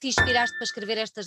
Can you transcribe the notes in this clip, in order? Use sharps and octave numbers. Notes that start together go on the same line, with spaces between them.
A6